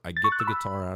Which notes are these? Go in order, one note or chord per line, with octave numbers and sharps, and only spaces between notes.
A6
C#6
F#6
E6
B5